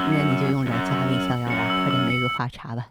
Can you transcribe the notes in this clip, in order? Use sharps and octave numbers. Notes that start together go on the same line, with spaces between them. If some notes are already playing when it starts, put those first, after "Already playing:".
Already playing: F#2 E6
C#7
E6
E6
E2
F#2 E6
E6
F#7
E6
E2
F#2 C#7
E6
E6
C#7